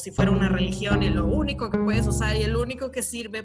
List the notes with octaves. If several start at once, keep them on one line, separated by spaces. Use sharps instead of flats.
A#1 C3 F#3 G3
F1 C2 G#2
G#3
C#2 A#2